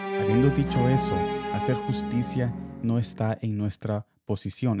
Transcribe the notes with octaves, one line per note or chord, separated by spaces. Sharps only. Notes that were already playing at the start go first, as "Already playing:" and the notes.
Already playing: G3 G4
C2 C3 F3
G#3 G#4
D#2 C#3 F#3 G#3 G#4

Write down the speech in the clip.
Habiendo dicho eso, hacer justicia no está en nuestra posición.